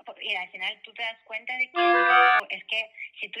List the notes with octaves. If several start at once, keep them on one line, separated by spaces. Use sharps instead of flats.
F4 D6 G#6
B4 G6 A6
F#5 D#6 F6 D7
F#6 G#6 A6